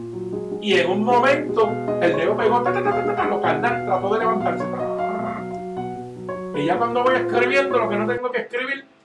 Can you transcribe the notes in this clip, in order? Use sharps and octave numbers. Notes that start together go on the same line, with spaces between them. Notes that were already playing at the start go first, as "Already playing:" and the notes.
Already playing: A#2
F#3
G#3
G#3
B2
B2
G#3 F5
B2
G#3
F5
B2
G#3 D#5
G#3
C#5
B2
B4
B2
B2 C#5
G#3
F5
G#3
F#5
G#3
B2 F#5
B2
F5
B2
F#5
B2
F#3 F#5
B2 F5
F#3 C#5
F#3 D#5
F#3 F5
B2
F5
F#3
F5
F#3
B2 F#5
B2
F#3
C#5
F#3
G#3 B4
A#2
A#4
A#2
F4
A#2
G#3 F#4
G#3
A#2 C#5
A#2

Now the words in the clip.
Y en un momento el dedo pegó, ta, ta, ta, lo carnal trató de levantarse. ta. Y ya cuando voy escribiendo lo que no tengo que escribir,